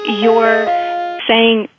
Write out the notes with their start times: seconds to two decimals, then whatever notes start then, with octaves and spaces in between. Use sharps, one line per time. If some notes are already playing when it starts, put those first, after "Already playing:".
Already playing: G#4
0.08 G#5
0.22 F5
0.45 D#5
0.67 F4 F5